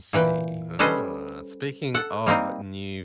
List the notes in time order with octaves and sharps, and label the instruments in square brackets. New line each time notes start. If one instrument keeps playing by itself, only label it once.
[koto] A#2 E3 B4 G5
G3 C#4 A4 B4 C5 D#5
A4 F#5
G3 A#3 C4 D#4